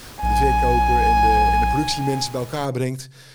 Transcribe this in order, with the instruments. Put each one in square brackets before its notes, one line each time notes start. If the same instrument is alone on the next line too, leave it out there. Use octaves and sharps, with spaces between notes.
[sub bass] A#1 [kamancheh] G#5